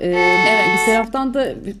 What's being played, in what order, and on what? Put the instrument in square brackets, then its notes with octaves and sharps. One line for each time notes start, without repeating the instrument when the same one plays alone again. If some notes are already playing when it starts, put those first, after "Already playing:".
[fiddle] F#4 A4